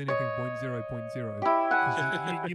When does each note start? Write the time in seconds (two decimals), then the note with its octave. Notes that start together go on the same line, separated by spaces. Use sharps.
0.08 C#5 D#5
1.42 E4 G4
1.71 F#5 G#5